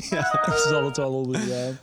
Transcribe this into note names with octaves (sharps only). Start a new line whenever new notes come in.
E4
F#5
D#5
D#4
A#4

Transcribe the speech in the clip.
Ja. zal het wel ondergaan.